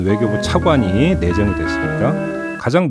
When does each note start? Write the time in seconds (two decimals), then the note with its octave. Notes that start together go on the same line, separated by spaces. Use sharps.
0.09 G#3
0.27 B2
0.45 E2
0.62 C#4
0.78 G3
0.96 D#2
1.13 D#2
1.31 E4
1.48 E4
1.66 C#4
1.83 D#3
2.00 G3
2.17 E4
2.35 E4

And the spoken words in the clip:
외교부 차관이 내정이 됐습니다. 가장